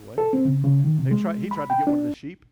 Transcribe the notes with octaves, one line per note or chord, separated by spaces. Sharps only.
A4
C4
C#3
C#3
D#3
C3
G#3
B5
G5
D4